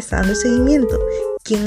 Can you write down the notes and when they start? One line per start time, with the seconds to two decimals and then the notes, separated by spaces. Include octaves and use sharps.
0.18 G6
0.33 G#4
0.49 B4
0.65 B4
0.82 A4
1.01 C5
1.20 G#4